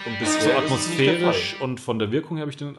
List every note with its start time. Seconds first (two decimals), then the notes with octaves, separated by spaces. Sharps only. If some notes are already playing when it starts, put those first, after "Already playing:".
Already playing: G3
0.22 D#4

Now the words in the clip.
Und bisher So ist es nicht der atmosphärisch und von der Wirkung habe ich den